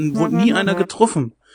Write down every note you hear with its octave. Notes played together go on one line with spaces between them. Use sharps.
A3
A#3
A3
F3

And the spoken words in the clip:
wurde nie einer getroffen.